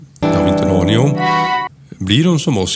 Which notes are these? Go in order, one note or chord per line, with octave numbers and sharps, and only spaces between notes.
E3 G3 D4
F#4 B5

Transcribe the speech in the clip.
Det har vi inte en aning om. Blir de som oss?